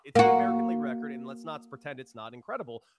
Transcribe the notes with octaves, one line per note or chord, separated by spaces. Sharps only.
A#3 F#4